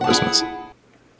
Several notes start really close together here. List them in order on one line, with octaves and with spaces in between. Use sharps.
F#5 A5 G#4 E4